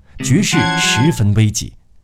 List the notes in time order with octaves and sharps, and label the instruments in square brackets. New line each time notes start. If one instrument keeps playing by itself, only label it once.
[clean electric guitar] C#2 C3
[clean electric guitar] E3 F3 C#4 [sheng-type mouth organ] F#5 C6 [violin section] A5 G#6
[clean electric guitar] F3 G3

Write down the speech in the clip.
局势十分危急。